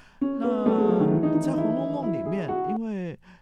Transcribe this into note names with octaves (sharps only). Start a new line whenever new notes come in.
C#4
B3
A3
G#3
F#3
D#3
E3
D#4
D#4
D#4
E4
E4
G#4
F#4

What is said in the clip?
那在《红楼梦》里面，因为